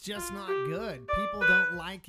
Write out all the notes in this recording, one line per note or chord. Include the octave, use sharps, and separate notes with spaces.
F4
G4
D5
B4